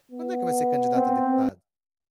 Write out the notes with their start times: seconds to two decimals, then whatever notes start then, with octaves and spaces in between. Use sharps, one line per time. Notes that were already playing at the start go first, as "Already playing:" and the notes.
0.12 B3
0.96 C4